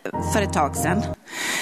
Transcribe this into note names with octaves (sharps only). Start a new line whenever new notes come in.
F2 D#3 A#5
F2 C3 D#3 F5
D#5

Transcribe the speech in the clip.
för ett tag sedan.